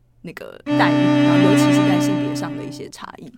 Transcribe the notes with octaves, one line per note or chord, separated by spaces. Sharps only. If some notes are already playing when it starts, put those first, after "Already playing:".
C3 D4